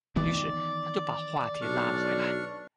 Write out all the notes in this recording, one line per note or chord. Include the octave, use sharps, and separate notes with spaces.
D#3 E3 B3 D5
B1 D4 C#6 F6